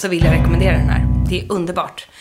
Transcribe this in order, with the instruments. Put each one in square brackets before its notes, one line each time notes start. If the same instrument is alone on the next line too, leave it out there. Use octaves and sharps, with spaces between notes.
[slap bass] F#1 B1